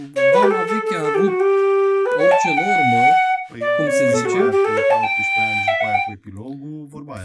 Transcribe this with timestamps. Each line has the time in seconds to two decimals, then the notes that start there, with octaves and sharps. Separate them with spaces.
0.16 C#5
0.33 B4
0.43 G4
0.51 A4
0.67 A4
0.85 A4
1.03 A4
1.15 G4
1.28 F#4
1.40 G4
2.06 B4
2.18 C#5
2.31 A5
2.44 G5
2.57 F#5
3.61 D5
3.87 C#5
4.13 A4
4.25 F#4
4.39 G4
4.52 G4
4.65 A4
4.77 C#5
4.90 A5
5.03 G5
5.68 E5
5.80 F#5
5.94 G5